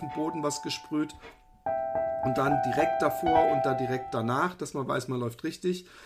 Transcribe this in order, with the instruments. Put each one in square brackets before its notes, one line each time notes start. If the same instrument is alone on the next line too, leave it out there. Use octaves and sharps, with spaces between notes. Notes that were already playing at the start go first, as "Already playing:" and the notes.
Already playing: [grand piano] F#5 A5
E5 G5
E5 G5
E5 G5
F#5
E5 G5
E5 G5
F#5
E5 G5